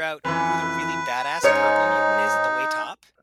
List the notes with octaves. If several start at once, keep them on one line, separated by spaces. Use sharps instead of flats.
F2 E3 B4
G#2 D#4 C#5